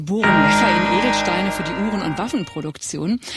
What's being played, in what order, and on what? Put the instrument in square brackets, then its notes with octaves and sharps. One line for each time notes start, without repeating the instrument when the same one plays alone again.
[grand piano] G#1 [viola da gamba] D4 D#4 [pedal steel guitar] A#4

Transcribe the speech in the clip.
bohren Löcher in Edelsteine für die Uhren- und Waffenproduktion.